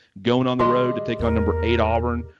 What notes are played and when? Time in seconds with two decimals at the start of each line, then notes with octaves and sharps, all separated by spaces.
0.59 D#3 G3 G#3 F#4 D#5
1.19 E2 A#3 A#4